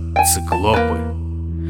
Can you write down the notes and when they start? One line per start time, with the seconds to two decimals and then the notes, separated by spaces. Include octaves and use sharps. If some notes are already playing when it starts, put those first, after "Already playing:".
0.16 G5 G#5
0.52 A5
0.74 A#3 B4